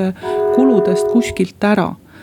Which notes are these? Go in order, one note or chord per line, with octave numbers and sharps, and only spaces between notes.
F#4 G#4 E5 F#5 A#5 B5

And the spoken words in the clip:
äh, kuludest kuskilt ära.